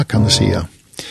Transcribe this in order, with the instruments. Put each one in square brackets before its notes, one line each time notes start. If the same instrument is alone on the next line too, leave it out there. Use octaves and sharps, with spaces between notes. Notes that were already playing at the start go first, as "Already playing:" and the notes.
[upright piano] F1